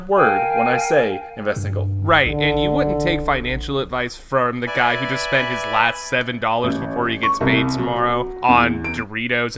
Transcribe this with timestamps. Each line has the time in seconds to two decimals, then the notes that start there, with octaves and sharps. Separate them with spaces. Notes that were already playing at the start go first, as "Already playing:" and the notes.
0.16 A#4 F5 G5 G#5
1.56 G2
2.26 A1 D3
4.67 B4 D5 E5 G#5 B5
6.64 A1
7.23 C#6
7.41 C2
7.79 F#3
8.49 E2
8.84 D7